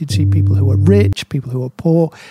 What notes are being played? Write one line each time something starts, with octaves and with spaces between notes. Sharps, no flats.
G2